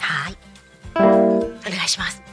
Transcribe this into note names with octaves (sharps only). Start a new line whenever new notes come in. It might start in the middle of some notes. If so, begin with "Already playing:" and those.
G3 A#3 E4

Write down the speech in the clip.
はい。お願いします。